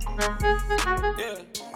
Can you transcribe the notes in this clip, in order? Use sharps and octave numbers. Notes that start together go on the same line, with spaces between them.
G#3
G#4
G#4
F#4
G#4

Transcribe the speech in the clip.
Yeah.